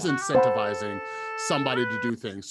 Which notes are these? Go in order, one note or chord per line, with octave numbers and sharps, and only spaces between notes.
F#4
G4
A4 C5 F#5 B5
B4